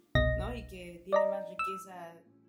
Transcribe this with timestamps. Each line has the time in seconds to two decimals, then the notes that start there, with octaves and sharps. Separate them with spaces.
0.15 G1 C2 B2 D#5 A#6
1.13 D5 D#5 A#5
1.59 E6